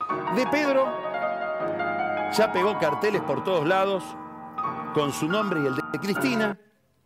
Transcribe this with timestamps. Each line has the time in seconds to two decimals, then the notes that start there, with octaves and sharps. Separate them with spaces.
0.01 D#6
0.08 F#1 F#2 D#3 C#6
0.27 A#5
0.46 G#5
0.65 C#5
0.84 D#5
1.03 D#5
1.14 F5
1.22 D#5
1.41 F5
1.60 G#1 G#2 F3 D#5
1.79 F5
1.99 F#5
2.17 G#5
2.36 A#5
2.57 B5
2.61 C#6
2.87 B5
3.11 F1 D#2 D#3
4.58 D#6
4.63 F1 D#2 D#3 C#6
5.01 C#6
5.30 F6
5.40 D#6
6.15 F#1 F#2 C#3 F6